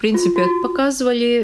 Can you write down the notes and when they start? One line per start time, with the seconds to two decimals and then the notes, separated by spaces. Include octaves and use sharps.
0.14 F4
0.36 F#4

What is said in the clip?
принципе, показывали,